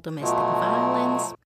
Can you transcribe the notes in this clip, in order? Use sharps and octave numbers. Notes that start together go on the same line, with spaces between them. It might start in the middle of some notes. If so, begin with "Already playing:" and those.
B2 F3 F#3 A3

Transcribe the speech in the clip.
domestic violence,